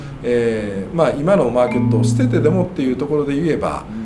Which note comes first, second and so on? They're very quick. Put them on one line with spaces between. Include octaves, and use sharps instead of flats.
A3 B3 A#2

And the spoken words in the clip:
えーまあ、今のマーケットを捨ててでもっていうところで言えば